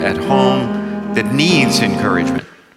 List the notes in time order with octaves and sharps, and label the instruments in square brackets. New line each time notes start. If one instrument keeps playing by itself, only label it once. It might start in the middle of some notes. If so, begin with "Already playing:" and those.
Already playing: [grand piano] E2 E3 A#3 E4 G4
[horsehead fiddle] G3
G#3
G#3
[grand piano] F2 C#3 G3 A#3 F4
[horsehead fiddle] C4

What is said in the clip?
at home that needs encouragement,